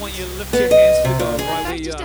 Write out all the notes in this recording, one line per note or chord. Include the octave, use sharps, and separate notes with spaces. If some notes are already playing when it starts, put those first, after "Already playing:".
B3
D#5
C3
A#2
G#4